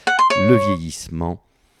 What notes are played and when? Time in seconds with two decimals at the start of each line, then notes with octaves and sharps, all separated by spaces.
0.07 F#5
0.19 C6
0.30 C#5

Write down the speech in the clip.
le vieillissement